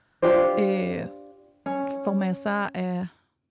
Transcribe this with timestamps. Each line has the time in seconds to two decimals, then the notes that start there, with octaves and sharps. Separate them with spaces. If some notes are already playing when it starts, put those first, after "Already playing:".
0.22 D4 F4 G4 C5
1.66 C#4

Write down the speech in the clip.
Øh, får masser af